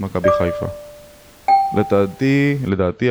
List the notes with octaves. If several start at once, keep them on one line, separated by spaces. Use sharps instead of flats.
D5 D6
G5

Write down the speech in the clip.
מכבי חיפה. לדעתי, לדעתי